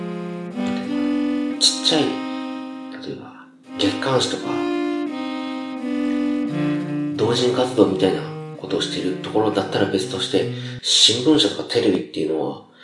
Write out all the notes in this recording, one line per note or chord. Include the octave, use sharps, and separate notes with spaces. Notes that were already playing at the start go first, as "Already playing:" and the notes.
Already playing: F3 G#3
G3 B3
B3 D4
C4 D#4
C4 D#4
D4 F4
C4 D#4
B3 D4
D3 F3
D3
C3
D#3
D3 F3
D#3
C3
B2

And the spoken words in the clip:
なんていうのかな。ちっちゃい、例えば、月刊誌とか、同人活動みたいなことをしているところだったら別として、新聞社とかテレビっていうのは、